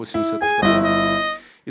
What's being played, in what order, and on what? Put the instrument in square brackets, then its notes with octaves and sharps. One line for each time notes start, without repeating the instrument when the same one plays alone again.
[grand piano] E4
[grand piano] G#4 [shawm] G#5
[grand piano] G1 E4 [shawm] D#5
[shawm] D#5